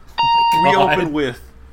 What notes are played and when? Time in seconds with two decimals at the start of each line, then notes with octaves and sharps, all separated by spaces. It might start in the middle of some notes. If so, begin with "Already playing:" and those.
0.19 A#5